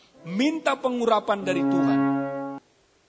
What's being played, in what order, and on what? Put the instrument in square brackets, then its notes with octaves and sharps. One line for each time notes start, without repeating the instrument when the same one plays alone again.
[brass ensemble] C#3 C#4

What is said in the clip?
Minta pengurapan dari Tuhan.